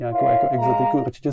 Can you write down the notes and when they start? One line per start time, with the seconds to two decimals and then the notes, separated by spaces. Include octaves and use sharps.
0.12 E4 F4 A#4 C#5 E5 F5
0.59 G#3 F5 A#5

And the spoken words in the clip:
nějakou jako exotiku. Určitě